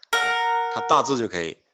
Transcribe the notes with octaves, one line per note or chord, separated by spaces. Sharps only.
A#4 F#5